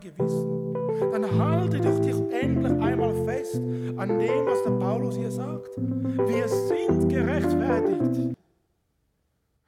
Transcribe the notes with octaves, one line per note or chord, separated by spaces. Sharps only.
C3 E3 A3 G4 B4
B4
A4
G4 B4
A2 E3 A3
F4
E4 G4
E2 C3 F3 A3 C4
C4 E4
D4 F4
E4 G4
F4 A4
B2 B3
F4 A4
A4 C5
G4 B4
B2 G3 B3
A2 F3 B3 C4
C4
C4
G4 B4
A4 C5
G4 B4
F4 A4
F2 E3 G3 B3 E4 G4
D4 F4
B4
A4
G4
F4
B2 B3 C4 E4